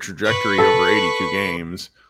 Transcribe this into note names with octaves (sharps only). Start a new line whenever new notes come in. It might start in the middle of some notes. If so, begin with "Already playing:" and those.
B4 C#6
A4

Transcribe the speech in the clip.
trajectory over 82 games,